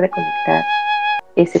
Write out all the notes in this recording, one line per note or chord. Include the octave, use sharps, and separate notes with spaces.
G#5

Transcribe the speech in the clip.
de conectar ese